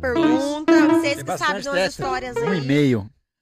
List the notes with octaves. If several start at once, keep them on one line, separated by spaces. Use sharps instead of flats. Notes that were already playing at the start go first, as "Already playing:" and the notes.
Already playing: E2
E4
D#4
E4
D#4
E4
F#4
A#4
G#4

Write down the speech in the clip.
pergunta. Lá. Vocês Tem que sabem dessa. histórias aí. Um e-mail.